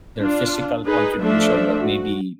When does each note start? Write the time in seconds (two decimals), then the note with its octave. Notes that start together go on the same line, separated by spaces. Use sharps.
0.18 D4 F4
0.86 D#4 G#4 B4
1.20 F3 A3 D4 A4 E5
1.81 F#4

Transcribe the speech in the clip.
their physical contribution but maybe